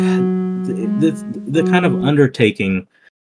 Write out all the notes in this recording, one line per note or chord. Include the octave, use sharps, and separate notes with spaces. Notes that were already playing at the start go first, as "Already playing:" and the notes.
Already playing: F#3
G#3
F#3